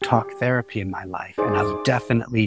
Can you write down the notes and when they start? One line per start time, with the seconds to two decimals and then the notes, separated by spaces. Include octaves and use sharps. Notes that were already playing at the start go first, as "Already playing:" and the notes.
0.02 G4
1.38 D#4 E4 G#4 C5 D5
1.54 D6